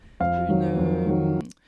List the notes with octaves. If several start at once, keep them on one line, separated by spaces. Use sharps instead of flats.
F2 F5
D#3 F#3
F2
D#3 F#3